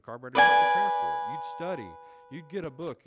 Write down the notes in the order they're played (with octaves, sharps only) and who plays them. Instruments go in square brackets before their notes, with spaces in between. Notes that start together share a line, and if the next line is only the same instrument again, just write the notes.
[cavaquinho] B4 D5 G#5